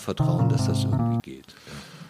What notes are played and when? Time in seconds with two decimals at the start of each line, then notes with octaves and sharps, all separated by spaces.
0.19 C3 D#3
0.39 A#2 C#3
0.59 G#2 C3
0.93 C3
0.99 A#2